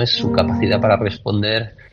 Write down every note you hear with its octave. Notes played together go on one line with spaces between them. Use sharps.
F2 C3 G3 A#3